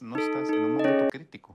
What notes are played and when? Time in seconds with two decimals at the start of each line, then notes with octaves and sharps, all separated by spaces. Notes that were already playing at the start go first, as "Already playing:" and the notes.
0.15 D#4 A4
0.49 D#4 A4
0.79 D#5
0.84 C#4 G#4 C#5